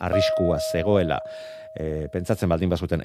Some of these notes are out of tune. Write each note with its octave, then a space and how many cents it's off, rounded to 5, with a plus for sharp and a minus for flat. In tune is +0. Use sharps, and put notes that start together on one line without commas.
D#5 +30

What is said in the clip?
arriskua zegoela e, pentsatzen baldin bazuten,